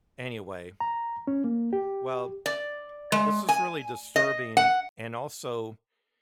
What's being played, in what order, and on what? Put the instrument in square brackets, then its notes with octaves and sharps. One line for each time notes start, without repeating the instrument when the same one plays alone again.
[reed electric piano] A#5
C#4
A#3
G4
[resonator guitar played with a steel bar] D5
G#3
G#5
D#5
F#5